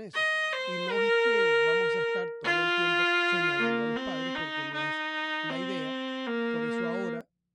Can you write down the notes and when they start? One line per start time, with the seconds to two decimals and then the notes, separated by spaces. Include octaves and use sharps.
0.14 D#5
0.52 C5
0.91 A#4
2.43 F4
3.59 A#3
3.97 C4
4.35 D#4
4.74 D#4
5.50 C4
6.26 A#3